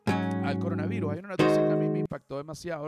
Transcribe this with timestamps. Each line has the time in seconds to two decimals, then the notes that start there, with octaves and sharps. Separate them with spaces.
0.07 G#2 F#3 C#4
1.39 D#3 G#3 D#4 F#4 C5